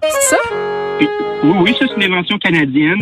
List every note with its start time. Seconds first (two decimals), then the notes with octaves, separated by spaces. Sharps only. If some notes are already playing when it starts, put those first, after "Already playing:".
0.02 D#5
0.13 C#5
0.25 C5
0.37 A#4
0.50 F#2 C#3 F#3 A#3 G#4
1.19 F2 D#3 G#3
1.51 D#5
1.64 C#5
1.76 C5
1.88 C#3 G#3 A#4